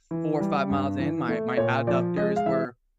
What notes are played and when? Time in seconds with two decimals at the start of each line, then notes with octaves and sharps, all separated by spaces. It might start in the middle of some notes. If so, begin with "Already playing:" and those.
0.11 E3
0.40 G3
0.70 G2
0.99 E3
1.29 A3
1.57 A#2 C#5
1.87 F3 D5
2.17 G#3 D#5
2.36 F5
2.46 E3 E5